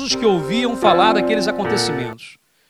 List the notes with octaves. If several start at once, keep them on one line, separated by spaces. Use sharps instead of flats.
G3 C4 A#4
F3 F4 D5 F#5 G#5 E6
A#2 A4 F#5 A5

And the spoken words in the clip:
os que ouviam falar daqueles acontecimentos.